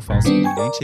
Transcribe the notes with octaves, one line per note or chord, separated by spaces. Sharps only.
A#1 G2 A#2
D3 D#3 G3 B3 C4 D4
G5 G#5 C#6
A#4 D5